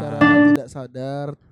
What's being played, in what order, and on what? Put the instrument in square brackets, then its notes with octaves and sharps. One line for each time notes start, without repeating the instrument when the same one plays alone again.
[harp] D4